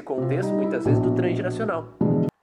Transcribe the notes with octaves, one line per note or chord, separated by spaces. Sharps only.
C3 F4
G3 D#4
E4
A#1 B2 F#4
B2 D3 E3 F3 G#3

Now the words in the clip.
contexto, muitas vezes, do transgeracional,